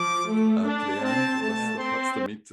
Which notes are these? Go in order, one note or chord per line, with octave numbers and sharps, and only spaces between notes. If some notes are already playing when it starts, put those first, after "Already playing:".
Already playing: F3 D6
A3
D4 A5
C4 A5
A3 A5
C4 C6